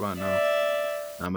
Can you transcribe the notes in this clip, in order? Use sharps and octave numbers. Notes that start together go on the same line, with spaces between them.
D5 E5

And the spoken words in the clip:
right now. No, I'm